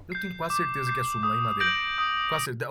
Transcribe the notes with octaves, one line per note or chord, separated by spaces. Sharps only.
G6 C7
D6
G6 C7
D#6
G6 A#6 D7 F#7
D#6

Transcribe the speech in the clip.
Eu, eu, tenho quase certeza que é súmula, hein, Madeira? Quase certeza.